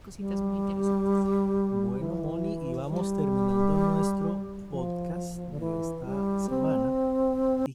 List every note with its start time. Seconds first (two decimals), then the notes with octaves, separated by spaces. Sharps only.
0.19 G3
2.00 E3
2.89 G3
4.70 F3
5.50 D3
5.60 E3
6.05 G3
6.50 C4